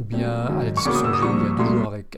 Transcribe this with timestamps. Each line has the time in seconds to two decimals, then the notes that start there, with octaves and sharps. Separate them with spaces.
0.12 A#2 F#3 A3 C4
0.49 F#2 D#3 G#3
0.77 C#6
0.85 E2 C#3 F#3 A#3 D6
0.95 D#6
1.04 E6
1.13 D#6
1.22 C2 A#2 F3 C#6
1.59 C2 A#2 F#3 A3 C6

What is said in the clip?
bien à la discussion que j'ai eue il y a deux jours avec